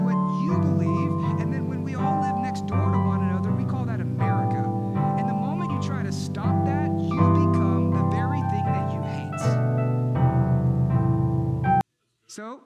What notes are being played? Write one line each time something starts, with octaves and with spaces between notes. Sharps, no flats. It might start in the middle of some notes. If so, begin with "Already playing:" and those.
Already playing: D3 F#3 A3
C6
G2 E3 B3 D6
C6
D6
C6
G2 D3 A3 B5
D3 G3 C4
G2 F#3 C4 D6
C6
B5
C6
B2 F#3 B3 D4
A2 G3 B3 D4 D6
D3 G3 C4
C6
G2 F#3 B3 D4 D6
G2 E3 G3
D6
G2 E3 B3 C6
D6
C3 G3 D4 C6
A5
A5
G5
D3 A3 C4 E5
F#5
E5
B2 A3 D4 F#5
E5
E2 C3 F#3 A3 D4 F#5
A2 E3 A3 C4
F#3 G5